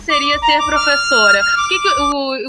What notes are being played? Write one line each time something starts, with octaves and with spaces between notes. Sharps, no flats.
D6
A#5
D6
F6
F6
F6
D6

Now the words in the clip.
seria ser professora? O que, que o,